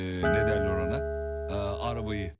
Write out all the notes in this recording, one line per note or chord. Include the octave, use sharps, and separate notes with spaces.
D2 G#4 E5 F#6 G6